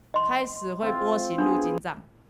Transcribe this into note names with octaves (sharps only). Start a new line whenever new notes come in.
D#5 C6
C4 F4
B3 D4 G#4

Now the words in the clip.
开始会播行路经藏，